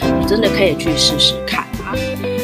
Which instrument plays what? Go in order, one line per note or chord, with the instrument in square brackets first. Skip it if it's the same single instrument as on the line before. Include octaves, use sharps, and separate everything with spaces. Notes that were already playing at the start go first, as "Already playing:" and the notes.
[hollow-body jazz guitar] C2 D3 G3 C4 E4 F5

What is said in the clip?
你真的可以去试试看。